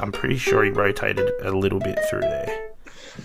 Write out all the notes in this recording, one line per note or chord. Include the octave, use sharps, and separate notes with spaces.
A#4
G4
G#4
B4
E5
D#5
E5
A4